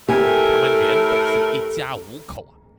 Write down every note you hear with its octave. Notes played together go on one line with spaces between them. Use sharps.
A2 A3 G4 A4 A#4 G#5